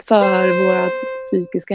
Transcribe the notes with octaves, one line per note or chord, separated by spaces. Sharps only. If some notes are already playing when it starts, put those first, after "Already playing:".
C5